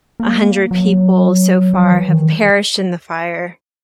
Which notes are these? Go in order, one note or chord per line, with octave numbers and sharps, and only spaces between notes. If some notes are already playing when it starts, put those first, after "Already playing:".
A#3
F#3
F#3
E3
D#3